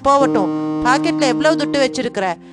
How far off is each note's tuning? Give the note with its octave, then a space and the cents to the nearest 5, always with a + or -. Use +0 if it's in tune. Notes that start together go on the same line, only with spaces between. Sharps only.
D#3 -15